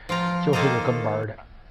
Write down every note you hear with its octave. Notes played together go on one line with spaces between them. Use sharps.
F3 F4 G5 A#5
D#3 A#3 A4 C5 D#5 A#5